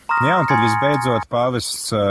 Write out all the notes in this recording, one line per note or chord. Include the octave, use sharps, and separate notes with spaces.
A#5 C6 C#6 D#6 F6 A#6
G#5 C6 G#6 A6 C#7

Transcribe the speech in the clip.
jā, un tad visbeidzot pāvests